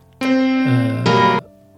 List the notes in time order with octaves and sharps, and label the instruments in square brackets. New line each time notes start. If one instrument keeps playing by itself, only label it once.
[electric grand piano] C4 C5
[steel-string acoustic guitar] F#3 A#3 G#4 [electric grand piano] G3 [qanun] A#4 [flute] B5